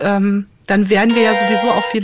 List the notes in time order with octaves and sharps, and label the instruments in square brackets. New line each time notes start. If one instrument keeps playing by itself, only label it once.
[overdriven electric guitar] A#4 [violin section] B4 F5 G5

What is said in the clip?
ähm, dann wären wir ja sowieso auch viel